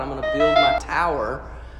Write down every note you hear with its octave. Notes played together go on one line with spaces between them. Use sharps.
D#5
E5
F5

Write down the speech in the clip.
I'm going to build my tower